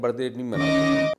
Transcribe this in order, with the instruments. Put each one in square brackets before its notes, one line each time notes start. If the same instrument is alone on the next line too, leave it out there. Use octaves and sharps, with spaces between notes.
[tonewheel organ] D#3 C#4 [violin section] D#5 D6 A#6